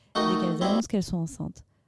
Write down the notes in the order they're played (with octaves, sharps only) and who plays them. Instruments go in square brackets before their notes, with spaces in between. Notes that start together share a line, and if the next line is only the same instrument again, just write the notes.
[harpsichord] D#3 A3 D#4 F#4
B2 G3 C4 E4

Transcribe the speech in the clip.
dès qu'elles annoncent qu'elles sont enceintes,